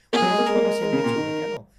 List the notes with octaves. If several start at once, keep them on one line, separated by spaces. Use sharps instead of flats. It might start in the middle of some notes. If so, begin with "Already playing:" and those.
A#3 G#4
F#3
G#3
A#3
G#3 A#4
A#3
G#3
G#3
C#3
A#2
D#3